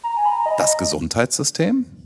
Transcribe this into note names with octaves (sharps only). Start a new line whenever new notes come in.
A#5
G#5
B5
A#5
D#5
D#5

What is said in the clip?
das Gesundheitssystem?